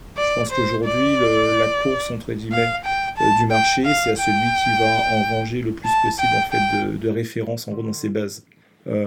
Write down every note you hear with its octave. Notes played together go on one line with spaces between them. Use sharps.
D5
C5
D5
F5
G5
A5
G5
F5
G5
A5
G5
G5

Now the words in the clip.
Je pense qu'aujourd'hui, la course, entre guillemets, du marché, c'est à celui qui va en ranger le plus possible, en fait, de, références, en gros, dans ses bases.